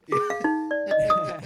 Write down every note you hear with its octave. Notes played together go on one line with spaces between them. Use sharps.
G#4
F5
D#4
D5
D#5
D#6